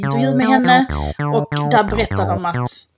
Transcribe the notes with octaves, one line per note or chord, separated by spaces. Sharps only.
C#3
A3
F3
D2
D3
D3
A1
G2
B2